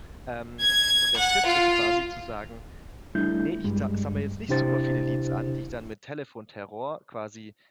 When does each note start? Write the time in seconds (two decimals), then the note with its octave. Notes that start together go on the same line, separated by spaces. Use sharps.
0.61 G#6
1.17 F#5
1.47 F4
3.15 G3 A3 D4 E4 G6
3.64 G2 G3 G#3
4.49 C3 D4 E4 G4 C5 A6